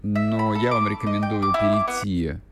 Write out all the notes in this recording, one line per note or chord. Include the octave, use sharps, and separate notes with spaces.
E5
B5
A4
D6
D#5
G5
D6
E4
D6
B3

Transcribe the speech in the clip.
Но я вам рекомендую перейти